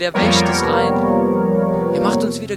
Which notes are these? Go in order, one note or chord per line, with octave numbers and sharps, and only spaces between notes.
F3 G3 A#3 B3 A#4 C#5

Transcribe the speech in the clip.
er wäscht es rein. Er macht uns wieder